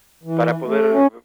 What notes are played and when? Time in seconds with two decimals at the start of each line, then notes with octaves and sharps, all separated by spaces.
0.23 E3
0.66 A3
0.92 C#4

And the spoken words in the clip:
para poder